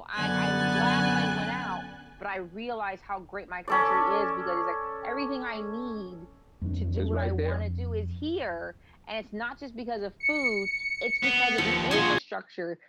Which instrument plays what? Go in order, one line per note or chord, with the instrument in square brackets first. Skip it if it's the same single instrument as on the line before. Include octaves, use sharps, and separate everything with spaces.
[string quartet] F#2 D3 B3 G#5 F#6 A6
[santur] C#4 A4 D5
[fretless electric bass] F2 F3 A3 D4
[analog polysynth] C#7
[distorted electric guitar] B3
[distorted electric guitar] D#2 [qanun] F3
[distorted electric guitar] A#2 F#4 [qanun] F4 G#4 G#5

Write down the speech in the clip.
I, I'm glad that I went out, but I realize how great my country is because he's like, everything I need to do Is what right I want to do is here. And it's not just because of food, it's because of the infrastructure.